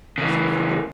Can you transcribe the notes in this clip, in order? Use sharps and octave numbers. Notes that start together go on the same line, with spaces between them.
C#3 E3